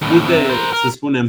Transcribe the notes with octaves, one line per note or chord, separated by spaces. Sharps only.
D#2 A2
C3
A#4 C5
A#4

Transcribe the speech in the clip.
multe, să spunem,